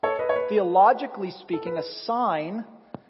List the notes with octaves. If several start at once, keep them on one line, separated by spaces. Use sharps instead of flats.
A4 C#5
B4 D#5
C#5
B4
A4
B4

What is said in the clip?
Theologically speaking, a sign